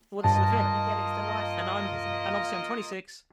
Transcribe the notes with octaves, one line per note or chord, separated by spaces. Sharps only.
G2 A#3 F4 D#5 A5